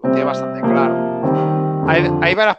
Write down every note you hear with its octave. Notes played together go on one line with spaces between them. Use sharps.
C3 G3 C4
C3 F3 A#3
D#3 G3 C4
F2 D3 F3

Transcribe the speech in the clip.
lo tiene bastante claro. Hay, varias